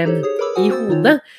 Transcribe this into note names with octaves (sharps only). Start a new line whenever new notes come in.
D#4 G4 A4 C5 C#5
G#4 C#5 D#6
A#4 B4 C#5 B5 D6 E6
F#4 C5 F#5 G#5 D#6
A#3 C4 C5 E6 A6
D#3 D#4 F4 C#5